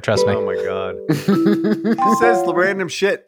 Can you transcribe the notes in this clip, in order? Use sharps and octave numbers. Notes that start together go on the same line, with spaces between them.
G3 A4 B4
E4
G5 C6
F4 C#5 F#5